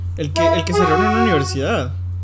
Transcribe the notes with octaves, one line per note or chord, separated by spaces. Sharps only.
E4
G#4
F#4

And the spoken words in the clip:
El que, el que se reúne en una universidad